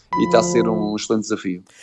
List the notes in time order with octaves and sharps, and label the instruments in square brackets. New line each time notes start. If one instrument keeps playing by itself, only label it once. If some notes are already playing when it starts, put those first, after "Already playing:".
[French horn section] D2 F3 [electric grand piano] B5